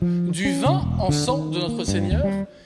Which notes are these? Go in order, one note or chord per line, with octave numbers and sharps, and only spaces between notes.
F3
C#4
C#3
E1
D3
D#3
A#3
G2
D#2
G3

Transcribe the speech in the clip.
du vin en sang de notre Seigneur